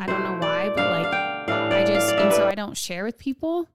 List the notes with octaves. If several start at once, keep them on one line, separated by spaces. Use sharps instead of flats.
B2 A3 E4 C5
D5
D3 G3 D4 F5
F5
G5
A2 E3 G3 D4 F5
D5
F5
D5
A2 G3 D4 E5
B4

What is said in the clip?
I don't know why, but like, I just, and so I don't share with people.